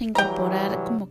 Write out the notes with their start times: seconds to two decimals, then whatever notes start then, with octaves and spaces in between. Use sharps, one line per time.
0.15 E3 F#3 G3 G5 A#5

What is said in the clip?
a incorporar como